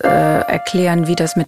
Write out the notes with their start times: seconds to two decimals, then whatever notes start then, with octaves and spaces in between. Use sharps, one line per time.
0.05 D5 F5